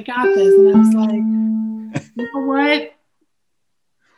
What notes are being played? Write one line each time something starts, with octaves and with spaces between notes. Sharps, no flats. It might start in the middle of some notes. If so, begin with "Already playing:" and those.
G4
A3
A#4